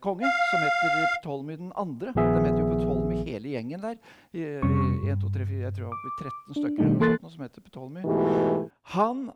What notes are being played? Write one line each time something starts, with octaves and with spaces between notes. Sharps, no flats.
F5
A#1 D#3 F3 B3 G#4 E5
F2 C3 G3 C#4 C#6
G2
D6
D4
B2 D#3 G3 A3 D4 D#4
E3 A#3 A4 C6 F#6 A6
G#2 B2 E3 A3 G4